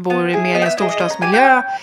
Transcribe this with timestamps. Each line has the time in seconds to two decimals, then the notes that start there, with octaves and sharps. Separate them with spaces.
0.10 B3
0.33 E4 G#4
0.55 B3 D#5
0.62 G5
0.66 E5
0.77 E4 D#5
0.82 G#4
0.88 D#5
0.99 C#4 D#5
1.10 A#5
1.22 G4 G#5
1.34 G5
1.44 C#4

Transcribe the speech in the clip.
bor mer i en storstadsmiljö,